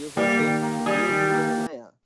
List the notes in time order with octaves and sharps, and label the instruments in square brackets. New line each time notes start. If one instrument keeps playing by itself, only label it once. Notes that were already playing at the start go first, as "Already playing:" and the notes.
[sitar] G3 [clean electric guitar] A#3
[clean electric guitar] D#3
A#3
[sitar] G3 [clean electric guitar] G#4
[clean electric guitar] D#3
A#3